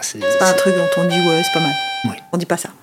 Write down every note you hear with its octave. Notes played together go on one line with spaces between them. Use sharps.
C#5
G5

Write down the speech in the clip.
C'est pas un truc dont on dit ouais, c'est pas mal. Oui. On dit pas ça.